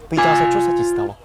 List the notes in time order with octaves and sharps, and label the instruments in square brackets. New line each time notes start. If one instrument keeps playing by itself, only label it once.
[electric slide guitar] F4 G#5